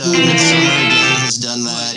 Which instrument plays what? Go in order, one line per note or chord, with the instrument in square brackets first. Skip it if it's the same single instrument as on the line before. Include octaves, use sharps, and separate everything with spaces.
[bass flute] F3
[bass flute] E3 [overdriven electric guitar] C4
[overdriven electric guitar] A#3
[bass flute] E3 [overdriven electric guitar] D4
[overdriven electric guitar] E4
F4
A4
A4
G4